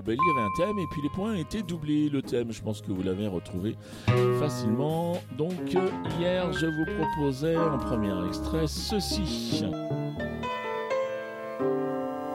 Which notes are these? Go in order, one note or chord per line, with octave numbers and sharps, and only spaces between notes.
C6 D7
B2
C#3
F#4
F2
E1
F#3
G6
G#3
A#5
G#3 D4 D#4 G#4
G5
D#4
A#2
D#3
D3
D#1